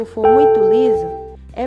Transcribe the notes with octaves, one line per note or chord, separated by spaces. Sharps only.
A4 G5